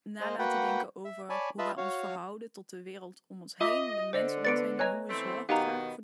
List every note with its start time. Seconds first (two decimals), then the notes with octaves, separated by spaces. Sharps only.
0.20 G#3 C5 D#5
0.39 A#3 F#4 B4 F#5 G5
1.05 E5
1.30 C#5 D5 G#5 A5 B5
1.59 F4 B4 D#5 E5 A5 B5
1.77 F#4 C#5 F5
3.61 F4 D#5 E5 D6
4.13 D3 C5 D5 D#5
4.45 B3 B4 D5 A6 C#7 D7
4.79 B4 C#5 D#5 G#5 A#5 F#6
5.10 E3 A3 C4
5.49 B2 D#3 B3 D#4 G4 F5 A#5